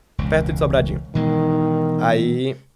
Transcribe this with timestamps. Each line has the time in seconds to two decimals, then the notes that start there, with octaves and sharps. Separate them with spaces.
0.18 E1 C#2
1.15 B2 D#3 E3 G#3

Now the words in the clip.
perto de Sobradinho. Aí